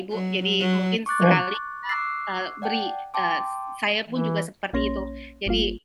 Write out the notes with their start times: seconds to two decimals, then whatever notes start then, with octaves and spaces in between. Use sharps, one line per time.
0.11 F#3
0.60 F#3
1.06 C#6 D6 F#6 A6
1.89 C#6 D6 E6 F#6 C7
2.62 D5 F#5 G5 A5
3.14 G5 A5 C6 D6
4.09 E3
4.73 A#1 A#3 C#4 C#5 C6 A#6
5.46 G1 G3 A#3 F4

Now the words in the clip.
Ibu. Jadi mungkin hmm. sekali uh, beri. Uh, saya pun juga seperti itu. Jadi